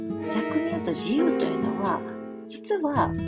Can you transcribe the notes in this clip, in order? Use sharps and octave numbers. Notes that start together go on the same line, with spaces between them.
D#4 A#4 E5
F#4
C4 G4 A#4